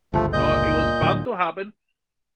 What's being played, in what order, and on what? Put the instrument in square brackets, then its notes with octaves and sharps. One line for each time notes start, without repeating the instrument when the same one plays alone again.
[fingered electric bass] G1 C#2 [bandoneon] F3 A3
[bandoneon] A#2 D#5 G6
[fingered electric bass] A2 D3 F#3